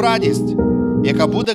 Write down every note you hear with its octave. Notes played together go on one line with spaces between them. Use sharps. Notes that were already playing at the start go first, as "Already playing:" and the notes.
Already playing: B1 G4
B2 G#3 D#4 G#4
B1 A#4
B2 G#3 D#4